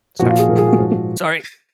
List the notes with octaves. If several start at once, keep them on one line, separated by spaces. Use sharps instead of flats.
A#2 F3 F#4
F4
G#4
A#2 F3 A#4
G#4
F#4
G#2 F3